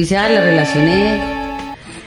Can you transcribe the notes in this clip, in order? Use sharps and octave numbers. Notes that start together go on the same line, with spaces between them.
C#4 A4 D5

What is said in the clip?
dices, ah, la relacioné.